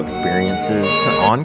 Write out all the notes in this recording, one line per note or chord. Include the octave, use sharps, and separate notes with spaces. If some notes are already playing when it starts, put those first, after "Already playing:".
Already playing: D#2 D#3 F#3
F#5
D#2 D#3 G#3
C#5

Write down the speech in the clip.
experiences on